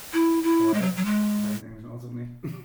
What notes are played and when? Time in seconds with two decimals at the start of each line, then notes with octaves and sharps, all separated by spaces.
0.13 E4
0.43 E4
0.74 G#3
0.82 F#3
0.97 F#3
1.05 G#3